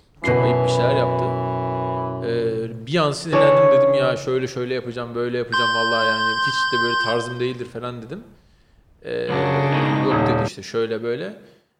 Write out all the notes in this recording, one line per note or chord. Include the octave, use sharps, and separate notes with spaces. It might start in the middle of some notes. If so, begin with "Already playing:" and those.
F#2 B2 E3 C7
C#3 E3 D4 C#5
C6 G6
C2 F#2 C#3 F#3 D4 A#6
G#2 B2 D#4
D#1 E2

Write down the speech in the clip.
çok ayıp bir şeyler yaptı. Ee, bir an sinirlendim dedim ya şöyle şöyle yapacağım böyle yapacağım vallahi yani hiç de böyle tarzım değildir falan dedim. Ee, yok dedi işte şöyle böyle.